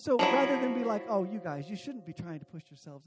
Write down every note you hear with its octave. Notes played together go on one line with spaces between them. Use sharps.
F3 F#3 E4